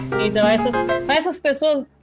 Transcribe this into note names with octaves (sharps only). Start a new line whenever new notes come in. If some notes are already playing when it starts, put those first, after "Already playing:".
Already playing: C3
G#3 G4 A#4
A#3 G#4
G#4
F4 G#4 C5
C5 E5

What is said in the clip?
Então, essas, mas essas pessoas